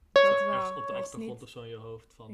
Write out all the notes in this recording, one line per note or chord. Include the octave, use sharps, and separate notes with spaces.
C#5